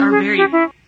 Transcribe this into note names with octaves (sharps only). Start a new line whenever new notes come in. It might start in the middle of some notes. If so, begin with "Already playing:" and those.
Already playing: C#4
G#4
G4
E4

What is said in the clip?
are very